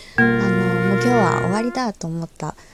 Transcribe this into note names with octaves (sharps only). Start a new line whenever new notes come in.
B2 G3 A#3 F4 A#4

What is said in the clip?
あのもう今日は終わりだと思った